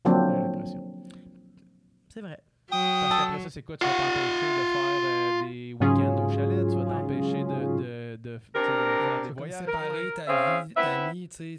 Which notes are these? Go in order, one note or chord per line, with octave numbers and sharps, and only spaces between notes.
D3 F3 F#3 A#3 C4 D4
F#3 G5 D#6
A4
F4 F#5
G#2 C#3 F#3 C#4 F4 G#4
C3 D4 A#4
A#4
C4 C#4 G#4 E5 F5
B3 C4 E4 E5